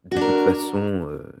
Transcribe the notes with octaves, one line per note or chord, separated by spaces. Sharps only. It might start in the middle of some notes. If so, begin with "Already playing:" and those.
D4 F#4 A#4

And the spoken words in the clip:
De toute façon, euh,